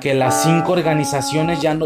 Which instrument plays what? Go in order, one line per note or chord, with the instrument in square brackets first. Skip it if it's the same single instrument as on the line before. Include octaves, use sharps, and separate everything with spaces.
[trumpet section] D4 A4 E5 G5
[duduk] C#4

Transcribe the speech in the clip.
que las cinco organizaciones ya,